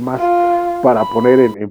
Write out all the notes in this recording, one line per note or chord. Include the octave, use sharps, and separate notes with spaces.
F4
B5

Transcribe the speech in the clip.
más para poner en,